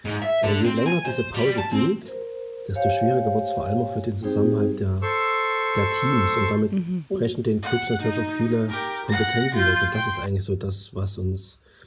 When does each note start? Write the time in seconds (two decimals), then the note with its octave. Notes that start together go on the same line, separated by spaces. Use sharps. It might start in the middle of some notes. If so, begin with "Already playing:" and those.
0.05 G#2
0.22 E5
0.43 D3
0.65 C4
0.86 G#5
1.05 C5
1.34 G3
1.58 A5
1.72 C4
2.06 A#4 C5
2.75 G4 C5 C#5 F5 G#5
4.23 G3 C4 D#4 G4 G#4 C5
5.02 A4 C5 C#6 E6
7.63 F#5
8.02 D#4
8.68 G4 A#4
9.09 F#5 A#6
9.55 F4 G6
9.93 G5 C6